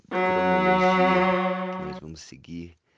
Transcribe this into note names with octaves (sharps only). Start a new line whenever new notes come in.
F#3